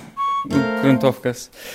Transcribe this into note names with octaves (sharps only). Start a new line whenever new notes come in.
C#6
A3 A#4 C5 F5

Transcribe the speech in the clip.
nu, gruntovkas,